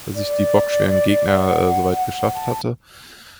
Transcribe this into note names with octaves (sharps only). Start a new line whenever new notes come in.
D5
F#5
A5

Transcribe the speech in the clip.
dass ich die bockschweren Gegner äh, soweit geschafft hatte.